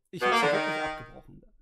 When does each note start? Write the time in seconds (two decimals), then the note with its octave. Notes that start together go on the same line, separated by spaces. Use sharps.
0.22 B2
0.32 A#3
0.42 D3
0.53 D#3